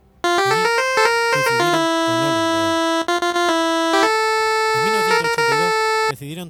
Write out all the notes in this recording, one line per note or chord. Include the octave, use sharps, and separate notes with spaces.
F4
G4
A4
A#4
C5
A4
A#4
C5
A#4
F4
E4
F4
F4
F4
E4
G4
A4
A#4
A#4
A#4
A4